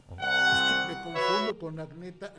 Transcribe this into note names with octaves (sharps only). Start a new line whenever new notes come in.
C2 F#5
F#4 B4 C#5 E5